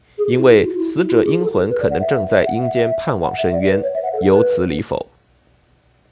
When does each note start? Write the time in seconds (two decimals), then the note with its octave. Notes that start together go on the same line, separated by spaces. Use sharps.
0.18 G#4
0.28 F#4
0.38 E4
0.48 E4
0.59 F#4
0.69 F#4
0.79 E4
0.99 E4
1.09 F#4
1.24 G#4
1.40 A4
1.70 B4
1.81 D5
1.91 F#5
2.00 E5
2.31 E5
2.47 F#5
2.62 E5
2.77 E5
3.22 F#5
3.38 E5
3.53 D5
3.69 B4
3.83 C#5
3.94 E5
4.03 F#5
4.13 A4
4.29 B4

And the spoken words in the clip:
因为死者阴魂可能正在阴间盼望深渊，由此理否。